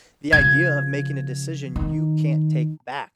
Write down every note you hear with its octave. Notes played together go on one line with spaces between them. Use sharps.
C#3 F3 G#6
D#3